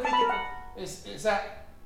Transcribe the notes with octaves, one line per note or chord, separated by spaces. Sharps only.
A5
B5
A#4
F#5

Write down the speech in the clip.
crítico. Es, o sea,